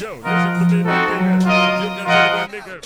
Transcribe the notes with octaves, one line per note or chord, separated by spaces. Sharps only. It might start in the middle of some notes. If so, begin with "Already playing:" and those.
F3 F4 A#4 D#5 F#5
F3
F3 C4 D#4 F#4 A4
F#3
F4 A#4 D#5
F3 F4 A#4 D#5 F#5